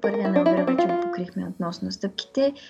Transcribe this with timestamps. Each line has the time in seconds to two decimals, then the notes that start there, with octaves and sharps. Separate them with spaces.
0.04 A#4
0.14 A#4
0.25 E4
0.36 D4
0.46 E4
0.57 D4
0.67 C4
0.78 F4
0.89 F4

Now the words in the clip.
Първия на Елвира вече го покрихме относно стъпките